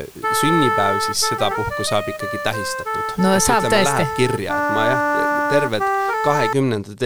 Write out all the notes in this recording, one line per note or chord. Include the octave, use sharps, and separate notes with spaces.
A4
A4
G4
A4
A#4
D5
D#5
D5
C5
A4
A4
D4
G4
A#4
A4